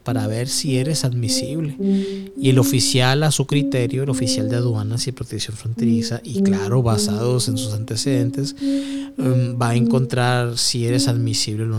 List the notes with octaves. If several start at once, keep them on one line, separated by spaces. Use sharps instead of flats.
C4
C4
C4
G3
C#4
C#4
C4
A#3
G3
G#3
C4
C#4
C#4
C4
A#3
C#4